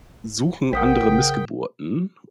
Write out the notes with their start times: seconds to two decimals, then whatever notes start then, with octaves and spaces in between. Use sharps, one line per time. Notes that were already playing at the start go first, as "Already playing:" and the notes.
0.73 A#1 A#4 C5 F#5 G5 D#6 B6
1.09 C#3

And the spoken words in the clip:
suchen andere Missgeburten